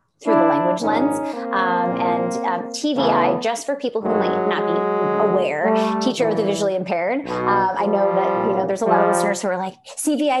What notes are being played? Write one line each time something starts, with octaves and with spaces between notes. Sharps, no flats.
D4 E4
A#1 G#2 D#3 C#4 D#4
A#3 C4
C2 A#2
E2 C#3 E3 A3 B3
G#1 G2 D#3 F#3 G#3
F#3 G#3
D2 D3
G3 A3
B1 A#2 E3
B1 B2
F3 G3
C2 A#2
F3 G3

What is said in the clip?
through the language lens. Um, and um, TVI, just for people who might not be aware, teacher of the visually impaired. Um, I know that you know there's a lot of listeners who are like CVI,